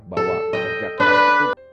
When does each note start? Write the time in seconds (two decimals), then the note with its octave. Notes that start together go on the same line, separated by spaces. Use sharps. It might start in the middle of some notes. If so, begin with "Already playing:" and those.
0.17 A4
0.53 D#5 G5
1.00 D4 B4